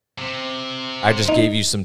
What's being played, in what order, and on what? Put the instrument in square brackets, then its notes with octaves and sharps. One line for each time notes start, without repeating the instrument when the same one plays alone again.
[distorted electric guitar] C3
[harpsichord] D#4